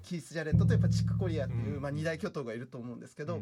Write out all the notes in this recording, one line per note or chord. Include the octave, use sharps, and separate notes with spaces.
D2 A2 D#3 F3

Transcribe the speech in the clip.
キース・ジャレットとやっぱチック・コリアっていう、うん。まあ二大巨頭がいると思うんですけど、うん。